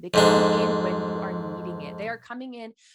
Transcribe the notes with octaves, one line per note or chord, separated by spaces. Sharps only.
F2 G#2 D4